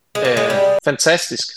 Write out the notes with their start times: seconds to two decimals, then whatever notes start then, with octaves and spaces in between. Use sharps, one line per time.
0.15 G#3
0.25 A#3
0.37 G#3
0.50 G3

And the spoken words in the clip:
øh, fantastisk.